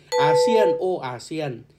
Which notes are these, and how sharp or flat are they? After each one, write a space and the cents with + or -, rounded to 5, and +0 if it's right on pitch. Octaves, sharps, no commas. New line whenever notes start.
B4 +0 A5 +0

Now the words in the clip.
อาเซียนโออาเซียน